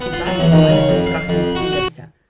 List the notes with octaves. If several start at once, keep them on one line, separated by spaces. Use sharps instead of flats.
B3
F4
F#3
E2
D#3
C#3
F2
F5
F2
F#4
F#4